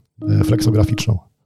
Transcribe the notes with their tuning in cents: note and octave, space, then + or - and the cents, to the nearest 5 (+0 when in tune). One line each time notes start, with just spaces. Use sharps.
D#4 +5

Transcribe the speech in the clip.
e, fleksograficzną